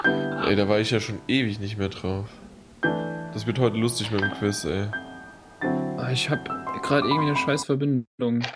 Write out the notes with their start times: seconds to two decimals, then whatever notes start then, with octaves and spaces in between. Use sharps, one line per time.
0.04 D3 G3 B3 E4 G6
2.83 E3 A3 D4 G6
4.22 G6
4.93 G6
5.61 D3 F#3 C4 E4 A6
6.32 G6
6.50 E6
6.67 C6
6.84 C6
7.02 D6
7.11 B5
7.19 C6
7.36 B5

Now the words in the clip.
Ey, da war ich ja schon ewig nicht mehr drauf. Das wird heute lustig mit dem Quiz, ey. Ah, Ich habe gerade irgendwie eine scheiß Verbindung.